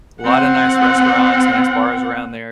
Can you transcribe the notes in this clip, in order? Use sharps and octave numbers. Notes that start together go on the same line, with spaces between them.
C4 F#5